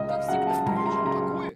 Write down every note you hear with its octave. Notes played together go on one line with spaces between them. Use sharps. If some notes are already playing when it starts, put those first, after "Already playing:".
Already playing: C#2 D#5
F5
C#3 F#3 F#5
A5
C#2 A#5
C6
A#5
C6
C#3 F#3 A#5